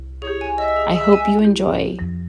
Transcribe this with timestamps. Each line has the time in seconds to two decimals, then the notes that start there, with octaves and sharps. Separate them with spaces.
0.22 G#4 C#5
0.41 G#5
0.58 D#5 E5
0.76 G#4
0.94 G#4 E5
1.13 G#5